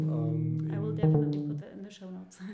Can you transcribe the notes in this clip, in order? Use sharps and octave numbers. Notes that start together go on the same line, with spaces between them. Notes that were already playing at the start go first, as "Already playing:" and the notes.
Already playing: D#3
D#3
D3